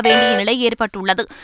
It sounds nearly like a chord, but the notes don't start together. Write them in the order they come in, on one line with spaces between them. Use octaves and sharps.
F#5 D5 B4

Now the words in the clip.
வேண்டிய நிலை ஏற்பட்டுள்ளது.